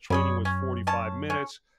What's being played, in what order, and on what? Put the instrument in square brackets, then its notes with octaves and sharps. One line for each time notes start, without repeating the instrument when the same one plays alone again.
[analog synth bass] F#2 [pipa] G3 G#4 C#5
[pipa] C#4
C#4 A5
C#4